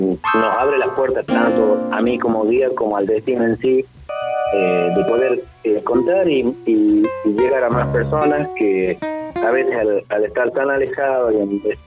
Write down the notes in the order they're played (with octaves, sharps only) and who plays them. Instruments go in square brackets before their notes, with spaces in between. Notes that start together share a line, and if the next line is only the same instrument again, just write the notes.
[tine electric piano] A5 C6 C#6 D#6 E6 G6
[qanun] A#3 C4 D4 F4
[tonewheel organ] D5 D#5 F#5
[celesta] F4
[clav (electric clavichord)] C5
A#4
C#2
F#4
D#4
F4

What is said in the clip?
nos abre las puertas tanto a mí como guía como al destino en sí eh, de poder eh, contar y, llegar a más personas que a veces al, estar tan alejados y en,